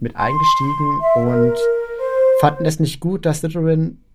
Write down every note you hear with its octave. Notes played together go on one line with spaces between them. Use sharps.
C6
E5
A#4
C5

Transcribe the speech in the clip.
mit eingestiegen und fanden es nicht gut, dass Slytherin